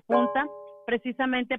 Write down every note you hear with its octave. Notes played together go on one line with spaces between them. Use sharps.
G#4 D5 G#5 C6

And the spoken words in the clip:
punta, precisamente